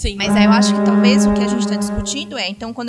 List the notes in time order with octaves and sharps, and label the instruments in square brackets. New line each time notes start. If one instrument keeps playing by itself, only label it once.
[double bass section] G3 G#3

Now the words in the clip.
Sim. Mas aí eu acho que talvez o que a gente tá discutindo é, então, quando